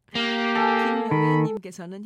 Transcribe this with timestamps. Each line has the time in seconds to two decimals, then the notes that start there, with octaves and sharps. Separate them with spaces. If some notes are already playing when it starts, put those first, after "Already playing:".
0.15 A#3 G4
0.55 A4 G#5
1.11 D#3 B5